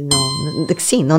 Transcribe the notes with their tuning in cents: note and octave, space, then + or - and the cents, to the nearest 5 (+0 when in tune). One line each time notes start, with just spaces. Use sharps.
C6 -20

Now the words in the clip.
não, de, sim, não